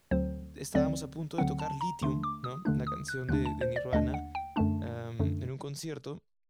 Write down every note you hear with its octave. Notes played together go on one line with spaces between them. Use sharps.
D2 D3 F#3 C4 C5
D2 D3 F#3 C4 D5
D2 D3 F#3 C4 F#5
A5
A#5
D#2 D3 A3 D4 C6
D6
D#6
D#2 D3 A3 D4 F#6
D#6
F#6
D#2 D3 A3 D4 F#6
A5
C5
D5
D#2 D3 A3 D4 D#5
F#5
G5
F#2 D3 A3 D4 A5
F#2 D3 A3 D4